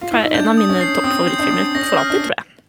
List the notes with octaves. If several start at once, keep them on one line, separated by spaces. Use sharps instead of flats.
F4
E4
D#4
D4 G6
D#6
C#4
C7
C4 D#6
G6
D4
D#6
C#4 A#6
F6
D4